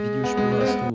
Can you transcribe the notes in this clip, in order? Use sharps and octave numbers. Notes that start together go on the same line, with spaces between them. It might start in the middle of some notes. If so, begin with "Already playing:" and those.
Already playing: G#3
B3
G#3
G#3
C4
B3